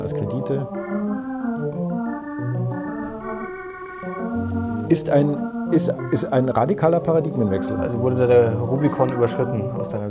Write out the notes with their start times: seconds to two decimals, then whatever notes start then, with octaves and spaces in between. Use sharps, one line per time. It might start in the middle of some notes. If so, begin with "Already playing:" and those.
Already playing: D3
0.09 E3
0.25 G3
0.42 G3
0.59 G3
0.75 F4
0.91 G#3
1.07 C4
1.24 C4
1.40 A#3
1.56 D3
1.73 F3
1.90 A#3
2.06 D4
2.22 D4
2.39 B2
2.55 F#3
2.71 D4
2.88 A3
3.04 A3
3.21 F#4
3.37 F#4
3.53 F#4
3.70 F#4
3.86 F#4
4.03 F#3
4.19 A#3
4.35 F#2
4.52 A#3
4.68 G#2
4.84 D#3
5.01 D#3
5.17 G3
5.34 A#3
5.50 A#3
5.66 F3
5.83 C3
5.99 F4
6.16 A3
6.32 A3
6.49 A3
6.65 C#3
6.81 C#3
6.97 F#3
7.14 C#3
7.31 G3
7.47 C4
7.63 G3
7.79 G3
7.96 G2
8.12 G3
8.29 G2
8.45 E3
8.61 F#3
8.78 D#4
8.95 F#3
9.10 B3
9.27 G3
9.44 C3
9.59 G3
9.77 E3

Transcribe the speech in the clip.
als Kredite, ist ein, ist, ist ein radikaler Paradigmenwechsel. Also wurde der Rubikon überschritten aus deiner